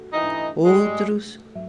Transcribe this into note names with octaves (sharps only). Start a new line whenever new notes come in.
E3 D#4
G3 G#3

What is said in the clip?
Outros